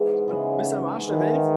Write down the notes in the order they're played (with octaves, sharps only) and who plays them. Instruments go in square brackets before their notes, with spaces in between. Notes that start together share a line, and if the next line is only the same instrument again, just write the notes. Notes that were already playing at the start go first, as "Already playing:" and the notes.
Already playing: [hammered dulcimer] G#2 E3 G#3 B3
[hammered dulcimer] G#2 E3 G#3 B3 [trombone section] C#3
[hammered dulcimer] G#2 E3 G#3 B3 [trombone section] D#3